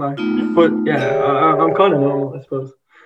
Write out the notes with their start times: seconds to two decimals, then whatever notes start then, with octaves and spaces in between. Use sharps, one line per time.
0.17 A3 B3 D#4 F4
0.97 G4 G#4 C#5 D5 E5 G5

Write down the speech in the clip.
Like, but yeah, I, am kind of normal, I suppose.